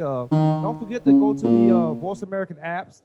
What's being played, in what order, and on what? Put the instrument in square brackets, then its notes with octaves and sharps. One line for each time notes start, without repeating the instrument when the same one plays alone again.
[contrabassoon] D#3
C#3
A#2